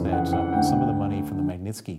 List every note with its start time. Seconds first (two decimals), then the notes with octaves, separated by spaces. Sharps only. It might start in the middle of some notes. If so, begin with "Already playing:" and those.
Already playing: F2 C#3 E3
0.12 F#5
0.33 F#5
0.53 D2 D3 G5
1.35 D3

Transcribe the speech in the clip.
that um, some of the money from the Magnitsky